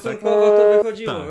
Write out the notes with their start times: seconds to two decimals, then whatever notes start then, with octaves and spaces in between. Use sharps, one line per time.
0.24 G#3